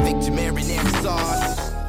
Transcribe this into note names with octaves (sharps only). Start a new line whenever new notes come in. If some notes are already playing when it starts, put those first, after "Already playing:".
Already playing: D3 A3 C#4 G5
A2 G3 C#4
F#5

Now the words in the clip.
avec du marinara sauce.